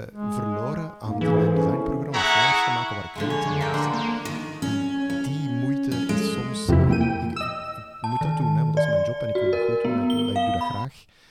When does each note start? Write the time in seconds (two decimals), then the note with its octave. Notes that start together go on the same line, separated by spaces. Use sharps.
0.11 G#3
1.06 G#2 A#3
1.21 E3 G#4
1.34 E4 A4 C5
1.54 C#4
1.67 B3
2.14 E4 G#4 F#5 A#5 C#6
3.15 D3 F3 G#3
3.30 C#5
3.46 D3
3.61 A#3 G5
3.74 D4 C5 F#5
3.93 A#3
4.25 D#3
4.62 C#4
5.10 C#4
5.92 C#4
6.09 G#3
6.69 F2 C3 E3 E4
6.89 A#3 G5 D#7
7.01 G5
7.36 D#5 E6
8.04 A5
8.21 D#3
8.77 D5
9.35 F#4
9.53 A#4
9.85 B3
10.10 G7
10.36 F5
10.61 B5